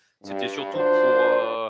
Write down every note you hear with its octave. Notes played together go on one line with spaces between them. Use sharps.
G2
F#3 D4 F4 C5